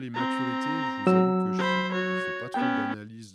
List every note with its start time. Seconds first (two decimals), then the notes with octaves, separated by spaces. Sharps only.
0.14 C4 A#5
1.07 F#3 E6
1.59 C5 B5
1.92 F#4 C#5
2.54 B3 C#4 G5